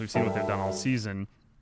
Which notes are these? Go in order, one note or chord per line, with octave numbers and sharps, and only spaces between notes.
G2 F#3 A4 A#4 E5 G5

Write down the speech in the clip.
We've seen what they've done all season.